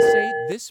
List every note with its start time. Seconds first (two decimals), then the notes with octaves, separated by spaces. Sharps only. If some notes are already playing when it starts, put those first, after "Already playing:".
Already playing: A#4